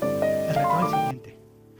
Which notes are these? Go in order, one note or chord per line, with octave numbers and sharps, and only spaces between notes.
G2 D3 G3 C4 D5
D#5
F5
C6
B5
D#3 F#3 A3 D6
G5